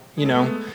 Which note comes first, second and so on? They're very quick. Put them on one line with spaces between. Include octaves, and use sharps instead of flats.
G#4 G#3 A4 A3 B3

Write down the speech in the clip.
You know,